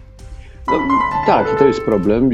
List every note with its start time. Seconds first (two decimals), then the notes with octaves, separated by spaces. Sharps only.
0.68 B5
0.79 B5
0.90 C6
1.00 B5
1.11 A5
1.23 A5
1.34 B4
1.45 A4
1.57 A4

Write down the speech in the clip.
No, tak, i to jest problem.